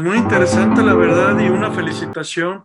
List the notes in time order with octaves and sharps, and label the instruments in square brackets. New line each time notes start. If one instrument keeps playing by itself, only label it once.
[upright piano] G2
A2
[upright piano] G2 C3 [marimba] C5
[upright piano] A2 [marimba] A3
[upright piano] G2 [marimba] C4
[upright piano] A2 [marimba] A4
[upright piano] A2 D3 [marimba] C5
[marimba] A3
[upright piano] C3 F3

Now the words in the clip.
muy interesante la verdad y una felicitación